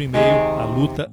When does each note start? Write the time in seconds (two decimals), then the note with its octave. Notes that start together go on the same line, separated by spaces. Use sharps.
0.14 C3 D#3 G#3 A#3